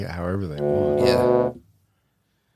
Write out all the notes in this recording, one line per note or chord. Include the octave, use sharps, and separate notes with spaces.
D2
B2